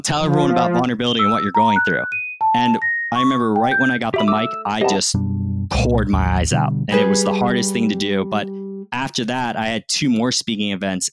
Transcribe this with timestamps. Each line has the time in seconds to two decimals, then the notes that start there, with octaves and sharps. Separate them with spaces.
0.17 F3
1.07 G7
1.19 E6
1.55 A#5
1.76 F#6
2.12 D#7
2.41 A5
2.82 A#6
3.15 C#6
3.56 G5
3.71 G6
4.14 F#4 G4 E5 B5
4.28 A3 A#5 D6 E6
4.81 C2 B2 B3 G4 D#5 A5
5.14 F#2 B2 G3 D4
5.74 C2 A#2
6.13 A1 D#2
6.51 B2 D3 G3
6.91 G3 G#4 B4